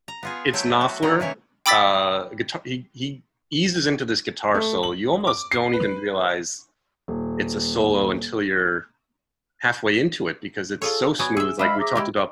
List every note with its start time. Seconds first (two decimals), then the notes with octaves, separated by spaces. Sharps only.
0.08 A#5
0.23 B3 F4 G#4
0.53 F#3 A3 E4 G5 A5
0.81 F#4
1.02 D#3 A#3 B3 D4 G5 A#5
1.20 C#3 E3 E4 C#5
1.66 G5 B5 D6 E6 A6 B6
4.55 A3
4.83 F#7
5.27 D6
5.51 C7
5.73 B4
7.08 D#1
10.82 F4 G#4 A4 C#5
11.19 F#3 B3 D5 G#5
11.37 G#4 E5 E6
11.59 G#3 D4 C5 E5 F5 B5
11.80 G#4 E5 A#5 D6
11.95 G#3 E4 G4 A#4